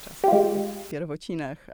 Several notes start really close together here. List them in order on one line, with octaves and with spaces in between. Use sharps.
G4 F4 G#3